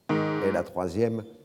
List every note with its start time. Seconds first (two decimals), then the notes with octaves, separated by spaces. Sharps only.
0.09 G#2 D#3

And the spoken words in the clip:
et la troisième